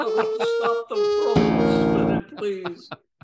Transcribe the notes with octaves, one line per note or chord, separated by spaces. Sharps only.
A4
A#4
G#4
A1 D2 A2
A#4